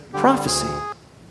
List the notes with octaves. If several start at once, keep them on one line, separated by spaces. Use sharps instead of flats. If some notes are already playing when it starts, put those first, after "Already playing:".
D3 G3 G4
D2 G#4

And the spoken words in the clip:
prophecy.